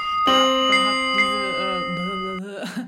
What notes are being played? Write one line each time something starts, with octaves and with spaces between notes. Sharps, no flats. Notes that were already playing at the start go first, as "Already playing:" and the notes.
Already playing: D#6 C7
C4 F#7
C7
C7